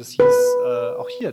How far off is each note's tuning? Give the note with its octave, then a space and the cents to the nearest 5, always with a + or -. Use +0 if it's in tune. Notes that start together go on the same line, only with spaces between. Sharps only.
B4 +0